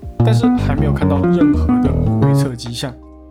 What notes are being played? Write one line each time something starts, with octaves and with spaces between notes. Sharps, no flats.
A#2
B3
G1
C#2
F#2
F3
D4
D#2
B3
D#1
A2
C#3